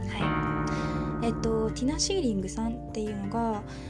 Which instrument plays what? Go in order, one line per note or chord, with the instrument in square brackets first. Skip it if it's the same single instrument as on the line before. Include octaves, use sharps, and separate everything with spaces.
[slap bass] D2 D#3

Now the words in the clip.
えっと、ティナ・シーリングさんっていうのが